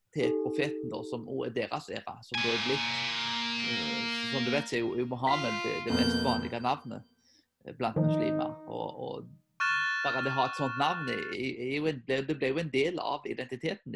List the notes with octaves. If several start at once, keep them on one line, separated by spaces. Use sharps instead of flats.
D#4 G4 A4
A#3 G#5
F4 B6
F2 B2 A#3 G6
D#3 F3 D#4
C#6 F6 F#6 A6 E7